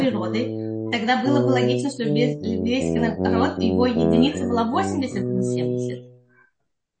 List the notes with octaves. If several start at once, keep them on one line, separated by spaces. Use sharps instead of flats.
A2
B2
D3
F#2
E2
F#2
F#2
E2
F#2
G2
B2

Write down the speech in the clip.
природой. Тогда было бы логично, что еврейский народ, его единица была 80 на 70.